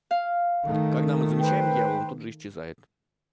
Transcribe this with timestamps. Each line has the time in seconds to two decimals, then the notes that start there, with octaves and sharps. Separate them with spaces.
0.11 F5
0.64 D#3 A3
1.39 B4 C5 G5